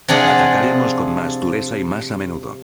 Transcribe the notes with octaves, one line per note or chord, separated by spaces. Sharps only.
C3 F3 D4 G#4 F#5